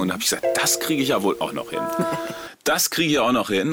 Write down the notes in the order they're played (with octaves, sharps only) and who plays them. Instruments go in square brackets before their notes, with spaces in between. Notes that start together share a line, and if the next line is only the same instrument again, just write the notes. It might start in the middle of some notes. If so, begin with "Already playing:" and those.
[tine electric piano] F4 A#4 [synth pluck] C5 E5
[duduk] E4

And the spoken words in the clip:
Und habe ich gesagt, das kriege ich ja wohl auch noch hin. Das kriege ich auch noch hin.